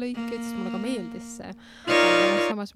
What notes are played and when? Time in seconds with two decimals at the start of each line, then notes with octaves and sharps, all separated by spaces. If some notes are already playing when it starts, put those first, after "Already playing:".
0.15 A#3
1.87 D#4 F4 A#4 C#5 D5